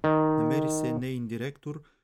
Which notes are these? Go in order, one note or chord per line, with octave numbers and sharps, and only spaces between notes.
D#3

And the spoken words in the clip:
Намери се нейн директор,